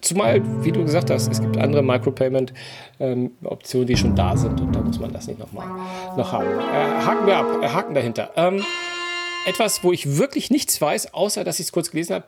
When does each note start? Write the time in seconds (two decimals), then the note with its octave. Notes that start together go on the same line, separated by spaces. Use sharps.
0.21 A2 C3 A3
3.94 F2 C3 G3 D4
4.14 A#2
4.35 C#2 D#3 C4
4.55 E2
4.67 D1 G2 A#3
5.58 F#3
6.39 A#3 C4 G#4
6.58 E4 E5
8.58 F4 F6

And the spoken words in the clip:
Zumal, wie du gesagt hast, es gibt andere Micropayment-Optionen, die schon da sind und da muss man das nicht noch mal noch haben. Äh, haken wir ab, äh, haken dahinter. Ähm, etwas, wo ich wirklich nichts weiß, außer dass ich es kurz gelesen habe.